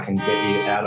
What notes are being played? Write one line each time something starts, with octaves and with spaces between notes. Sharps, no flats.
D#4 G4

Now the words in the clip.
can get you out